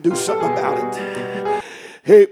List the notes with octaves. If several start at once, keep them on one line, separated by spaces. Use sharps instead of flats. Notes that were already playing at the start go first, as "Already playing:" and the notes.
B2 F4 G4
G3 A4
G#4
B2
G4
G3 F#4 G#4
B2
G3
B2
G3
G#4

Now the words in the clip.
do something about it. Hey,